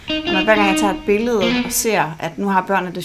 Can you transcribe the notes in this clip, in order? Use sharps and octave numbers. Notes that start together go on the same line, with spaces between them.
D#4
F4
D#4
D#4
A#3
B3